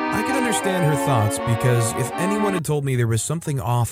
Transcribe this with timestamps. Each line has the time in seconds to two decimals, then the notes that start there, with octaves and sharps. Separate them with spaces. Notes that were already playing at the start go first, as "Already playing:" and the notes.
Already playing: B3 D#4 G4
0.26 G5
0.63 C#4 F4 A4
1.38 A#3 C#4 F#4
2.12 A3 D4 G4 G5